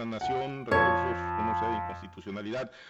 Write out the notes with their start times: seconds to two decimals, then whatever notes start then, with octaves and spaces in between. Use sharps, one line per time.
0.21 F#5
0.71 F2 C#5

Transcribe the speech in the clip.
la Nación, recursos, pues, no sé, de inconstitucionalidad,